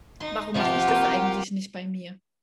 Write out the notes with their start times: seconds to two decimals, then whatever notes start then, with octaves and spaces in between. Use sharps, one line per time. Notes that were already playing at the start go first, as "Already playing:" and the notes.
0.20 D#4 C6
0.54 C3 F3 F4 G4 F#5
0.87 A#3 C4 F#4